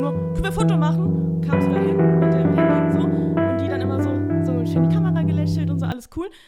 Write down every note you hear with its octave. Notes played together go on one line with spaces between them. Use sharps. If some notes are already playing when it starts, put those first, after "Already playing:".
Already playing: E3 B4
F#2
E3
F#2
F#2 B4
G4
E3 F#4
E4
F#2 D4
E4
D4
F#2
G2 E4
F#4
G2
D4
E3 E4
E3
G2